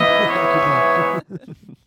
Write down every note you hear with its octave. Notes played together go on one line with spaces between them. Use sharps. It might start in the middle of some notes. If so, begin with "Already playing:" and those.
Already playing: G#2 E3 B3 E4 D#5
C#5